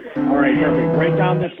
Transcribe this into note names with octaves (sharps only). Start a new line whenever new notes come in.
D3 C4
D3
E3
E3
D#3
D#3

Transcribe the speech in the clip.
All right, perfect. Write down this.